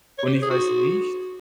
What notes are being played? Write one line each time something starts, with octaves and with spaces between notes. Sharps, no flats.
C#5
G4
C5
G#4
F#4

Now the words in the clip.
Und ich weiß nicht,